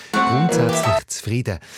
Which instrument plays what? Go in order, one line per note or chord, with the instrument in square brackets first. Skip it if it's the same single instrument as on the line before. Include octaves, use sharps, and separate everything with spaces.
[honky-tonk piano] A3 C4 [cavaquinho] F#5
[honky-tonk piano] E3 A#3
[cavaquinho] G4 E5
[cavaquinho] E5 [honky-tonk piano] G5 A5 D#6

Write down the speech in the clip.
grundsätzlich zufrieden.